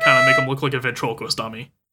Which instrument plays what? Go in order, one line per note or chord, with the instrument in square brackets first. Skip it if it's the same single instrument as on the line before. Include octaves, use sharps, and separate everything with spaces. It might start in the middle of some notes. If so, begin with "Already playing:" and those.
[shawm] E5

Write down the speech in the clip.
kind of make them look like a ventriloquist dummy,